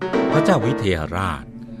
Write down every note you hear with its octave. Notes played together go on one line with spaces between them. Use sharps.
F#3
F#3 A3 A#3 C4 D4 E4
A2 D#4 E4 D6
A2 A#3 D4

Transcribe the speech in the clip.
พระเจ้าวิเทหราช